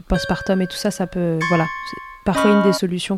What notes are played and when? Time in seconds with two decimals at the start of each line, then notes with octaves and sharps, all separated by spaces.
0.14 C#5 G6
1.41 C6 C#6 G#6 A6 C#7
2.35 C#4 D#5 B5 C#6 F6